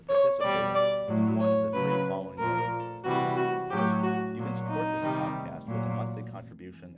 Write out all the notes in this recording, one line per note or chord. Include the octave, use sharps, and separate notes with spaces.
C#5
B2 G3 D5
D5
A2 F#3
C#5
C#3 F#3 B4
A#2 F3 A#4
C3 E3 G3 F#4
F#4
A2 F#3 G4
F#4
A#2 F#3
D#4
C3 D#3 G3
A#2 F#3